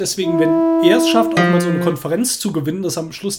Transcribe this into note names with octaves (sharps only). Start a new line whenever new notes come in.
E4
F3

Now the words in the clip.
Deswegen, wenn er es schafft, auch mal so eine Konferenz zu gewinnen, dass am Schluss